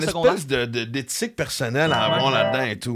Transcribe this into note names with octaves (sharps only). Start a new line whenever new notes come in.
F2 A2 F3 D#4 D#5 F#7
D3 F#3 E5
C3 G3 E5